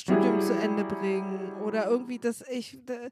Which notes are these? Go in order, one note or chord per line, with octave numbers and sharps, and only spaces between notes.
F#3 G3 E4 G#4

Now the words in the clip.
Studium zu Ende bringen oder irgendwie, dass ich,